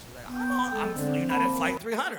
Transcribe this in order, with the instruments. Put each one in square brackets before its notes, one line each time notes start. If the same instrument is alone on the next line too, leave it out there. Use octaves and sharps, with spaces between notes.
[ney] B3 [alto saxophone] G5
[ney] G#3 [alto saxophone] A4
[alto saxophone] D3 [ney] C4
[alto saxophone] A#3 [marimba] A5 B5